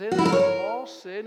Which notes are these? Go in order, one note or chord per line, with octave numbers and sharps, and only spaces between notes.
F#4
E4
A#4
C#5
A#4